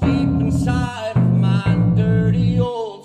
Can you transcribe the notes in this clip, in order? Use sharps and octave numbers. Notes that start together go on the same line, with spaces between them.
E1 C2 F2 C#4
B2 F3 A3
A#1 A2 E3